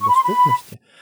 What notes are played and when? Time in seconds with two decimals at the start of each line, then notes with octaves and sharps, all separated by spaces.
0.01 C#6
0.08 B5
0.15 C6
0.22 B5